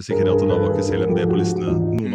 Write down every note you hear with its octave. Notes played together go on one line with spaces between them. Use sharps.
G2 G#4 A#4
B4
G2 G#4 A#4
G2 A4 B4
D#3 G#4 A#4
G#2 G#4 A#4
F3 G4 A4
G#2 F#4 G#4
G#2
E2 D#4 F4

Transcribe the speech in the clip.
risikere at det da var ikke selv MD på listene noen